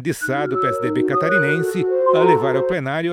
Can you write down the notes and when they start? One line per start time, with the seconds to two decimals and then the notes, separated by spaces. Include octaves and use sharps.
0.21 D#4 F#6
0.36 F#4
0.45 F6
0.52 C#5 E6
0.66 A#4
0.82 D#4
0.97 F#4
1.13 C#5 D#6
1.28 A#4 F#6
1.43 F#4
1.59 A4
1.73 F#4
1.89 C5
2.04 F#4 C6
2.20 A4 A#5
2.35 F#4
2.51 C5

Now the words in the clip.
de Sá, do PSDB catarinense, a levar ao plenário